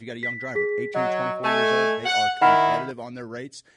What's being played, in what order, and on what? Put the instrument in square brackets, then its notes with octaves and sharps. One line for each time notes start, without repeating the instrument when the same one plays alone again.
[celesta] B6
G#4 B6
[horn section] F#3 [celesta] D#5
[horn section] A3 G#5
F#5
[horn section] D#3 E4 [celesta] F#5 B5 F6